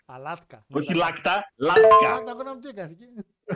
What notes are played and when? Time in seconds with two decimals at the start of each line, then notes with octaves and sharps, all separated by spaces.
1.76 A4
1.84 E5
1.91 C6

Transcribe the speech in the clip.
Α, Λάτκα. Όχι Ναι, Λάκτα, Λάτκα. Λάκτα, εγώ να μου τι έκανες εκεί.